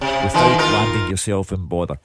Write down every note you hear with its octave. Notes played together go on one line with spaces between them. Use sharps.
C3
D#3 E3
D#4 F4 A#4